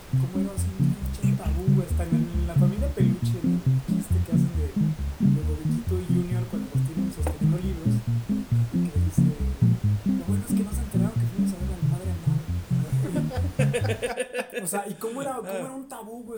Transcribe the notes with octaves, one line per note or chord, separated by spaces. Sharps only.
C3
G3 C#4
F2
C#3 F3 A#3
C2
C3 G3
C#2
C#3 G3
D#2
D#3 A#3
C#2
C#3 G3
C#2
C3 G3 A#3
A#2
F3 C4
C3
F3 G#3 C#4
F2
C#3 F3 A#3
D#2
D#3 G#3
C#2
C#3 G3 A#3
D#2
D#3 A#3
F2
C3 F3 C4
A#2
G#3 C4
C3
G3 C4
D#2
D#3 G#3
C2
A#2 G#3 C#4
A#2
G#3 C4
A#2
F3 C4
F2
C#3 F3 A#3
C2
A#2 F3 G#3
G#2
G3 C4
G2
G3 A#3 C#4
C2
A#2 F3 A#3
A#2
G3 C#4
C2
C3 D#3
F2
C3 D#3
F2
C3 F3
C3
D#3 A#3 C#4
F2
C#3 G#3
G#2